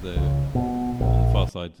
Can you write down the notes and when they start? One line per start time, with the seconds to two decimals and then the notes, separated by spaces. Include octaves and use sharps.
0.16 C#2
0.55 B2
1.01 A#1